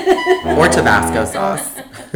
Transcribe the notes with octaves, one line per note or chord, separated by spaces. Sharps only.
B5
E2
G3